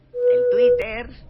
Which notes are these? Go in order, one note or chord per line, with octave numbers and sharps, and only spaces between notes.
B4
B4